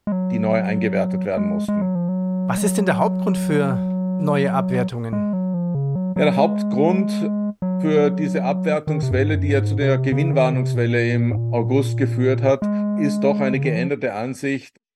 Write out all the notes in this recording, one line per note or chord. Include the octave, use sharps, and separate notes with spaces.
G#3
F#3
G#3
G#3
F#3
F3
F#3
G#3
F#3
G#3
F#3
F3
C#3
F#3
F#3
G#3
F#3
D#3
C3
F#2
G#2
F#2
G#2
C3
C#3
D#3
C3
A#2
G#2
A#2
G#3
C#3
D#3
F3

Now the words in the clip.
die neu eingewertet werden mussten. Was ist denn der Hauptgrund für neue Abwertungen? Ja, der Hauptgrund für diese Abwertungswelle, die ja zu der Gewinnwarnungswelle im August geführt hat, ist doch eine geänderte Ansicht